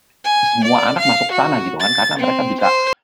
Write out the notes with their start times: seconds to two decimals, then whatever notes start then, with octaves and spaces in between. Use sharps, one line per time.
0.25 G#5
0.64 D5
0.99 F5
1.32 F#4
1.80 A6
2.19 C4
2.61 C5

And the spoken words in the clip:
semua anak masuk ke sana gitu kan karena mereka bisa